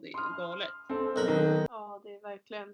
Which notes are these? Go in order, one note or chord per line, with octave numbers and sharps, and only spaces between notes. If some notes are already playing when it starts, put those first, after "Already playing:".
C6 D#6 F6
C4 A4
B1 A#4 B5 F#6
D#3